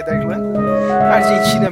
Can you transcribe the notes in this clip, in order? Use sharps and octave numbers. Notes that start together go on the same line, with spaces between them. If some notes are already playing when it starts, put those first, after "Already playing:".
Already playing: E5
C#3 G#3
C#3 G#3 D#5
C#5
F#5
C#3 G#3 E5
D#5
E5
C3 E3 A3